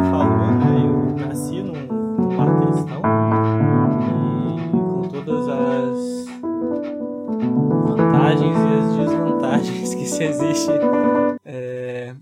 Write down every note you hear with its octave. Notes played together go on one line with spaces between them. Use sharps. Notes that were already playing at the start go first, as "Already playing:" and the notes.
Already playing: F#2
A2
B2
D3
D3
B3
A3
F#3
D3
E3
A2
A2
D3
B2
A2
B2
E3
D3
E3
F#3
B3
B3
E4
B3
D4
B3
A3
B2
D3
E3
A3
E3
D3
E3
A3
D4
E4
D4
B3
A3
F#3
B3
D4
D4
E4
D4
B3
D4
B3
D4